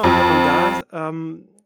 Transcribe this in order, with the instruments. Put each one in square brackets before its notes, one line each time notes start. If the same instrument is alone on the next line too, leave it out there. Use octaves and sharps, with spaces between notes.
[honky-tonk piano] F2